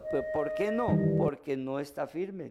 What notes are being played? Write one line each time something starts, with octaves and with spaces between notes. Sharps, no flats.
D#5
D#3 E3 G3